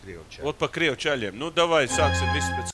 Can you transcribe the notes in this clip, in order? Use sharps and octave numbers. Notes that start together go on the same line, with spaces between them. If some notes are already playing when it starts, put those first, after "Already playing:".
F2 C4 G#5 G#6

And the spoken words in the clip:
krievučus. Ot, pa krievu čaļiem. Nu, davai sāksim visu pēc